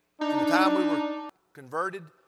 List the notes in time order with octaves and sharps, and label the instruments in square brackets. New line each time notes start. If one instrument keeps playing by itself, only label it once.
[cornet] D4 [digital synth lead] D#4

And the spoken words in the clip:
from the time we were converted